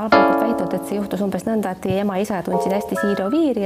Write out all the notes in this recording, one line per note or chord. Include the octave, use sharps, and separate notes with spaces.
C#4 E4 A4 D5 F5
G#4 A4 C5 F5 G#5 A#5
C#5 E5 B5 E6 G#6 A6
E6